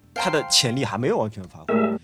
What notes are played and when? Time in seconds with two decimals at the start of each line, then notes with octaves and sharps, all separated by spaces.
0.16 C5 F5 G5 A5 A#5 C6
1.69 A2 G3 G#3 A4 A#4 E5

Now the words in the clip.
他的潜力还没有完全发挥，